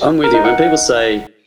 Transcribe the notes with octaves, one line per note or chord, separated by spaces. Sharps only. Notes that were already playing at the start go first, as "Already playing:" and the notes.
A#4
D#4
F#5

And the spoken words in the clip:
I'm with you. When people say